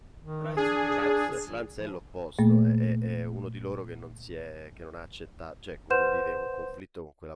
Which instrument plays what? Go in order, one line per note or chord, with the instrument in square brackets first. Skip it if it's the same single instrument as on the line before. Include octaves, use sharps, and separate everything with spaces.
[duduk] D#3
[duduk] D4 [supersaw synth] G#4
[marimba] A#2 A3 A#3
[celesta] B4 C5 F#5 C6 G6 E7